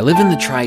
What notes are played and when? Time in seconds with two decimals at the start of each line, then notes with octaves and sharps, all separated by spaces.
0.11 A5
0.15 A3 G5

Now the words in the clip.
live in the tri